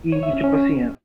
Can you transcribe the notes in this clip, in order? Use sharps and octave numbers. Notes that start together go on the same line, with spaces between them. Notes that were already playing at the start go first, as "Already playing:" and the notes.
C#5
E5
C#4
C#4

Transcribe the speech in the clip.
E, tipo assim,